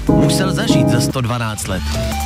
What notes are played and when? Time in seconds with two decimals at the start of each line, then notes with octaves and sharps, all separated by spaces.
0.09 C#3 E3 G#3 D#4
0.69 C#3 E3 G#3 D#4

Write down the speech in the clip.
musel zažít za 112 let.